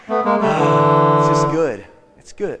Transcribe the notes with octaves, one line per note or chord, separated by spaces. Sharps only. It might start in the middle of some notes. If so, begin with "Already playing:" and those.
A3 B3
G#3 A#3
G3 A3
D3 E3